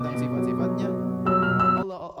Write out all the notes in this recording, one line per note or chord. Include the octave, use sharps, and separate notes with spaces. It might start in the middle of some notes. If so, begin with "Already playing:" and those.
Already playing: B2 D6
B2
F#3
F#3
F#3
B2
F#3 E6
F6
B2
E6